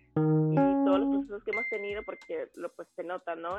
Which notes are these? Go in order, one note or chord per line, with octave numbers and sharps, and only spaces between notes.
D#3
C#4
C7